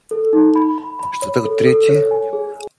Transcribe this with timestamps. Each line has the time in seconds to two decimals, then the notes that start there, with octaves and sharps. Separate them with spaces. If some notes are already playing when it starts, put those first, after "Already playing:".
0.11 A4
0.33 D#4
0.55 B5
0.78 B5
0.99 B5
1.22 C#5
1.45 A4
1.66 A4
1.89 C#5
2.11 G#5
2.33 G#4